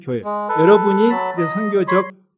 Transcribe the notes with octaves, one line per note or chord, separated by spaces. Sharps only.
G#3
A4 B4
F#3 A5 B5
D#5
C#5 B5 C6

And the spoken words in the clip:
교회. 여러분이 그래서 선교적